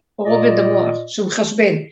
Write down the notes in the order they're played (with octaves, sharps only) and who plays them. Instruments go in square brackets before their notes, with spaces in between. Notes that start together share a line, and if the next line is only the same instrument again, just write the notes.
[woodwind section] A#2 F4 D5 D#5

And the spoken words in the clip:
רובד המוח, שהוא מחשבן,